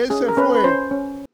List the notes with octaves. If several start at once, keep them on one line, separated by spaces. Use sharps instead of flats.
C#4 G#4
A#4
C#4 B4
B4
C#4 C5
C#4